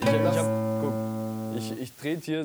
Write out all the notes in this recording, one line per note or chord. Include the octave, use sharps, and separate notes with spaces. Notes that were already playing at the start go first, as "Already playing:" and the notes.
A2 C#4